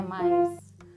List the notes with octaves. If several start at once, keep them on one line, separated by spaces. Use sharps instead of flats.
F4